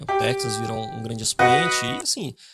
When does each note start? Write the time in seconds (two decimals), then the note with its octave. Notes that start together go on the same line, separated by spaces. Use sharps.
0.08 G4
1.39 F#4 B4 D#5 F#5